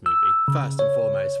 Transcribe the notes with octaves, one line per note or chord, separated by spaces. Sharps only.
E6
C#3
C#5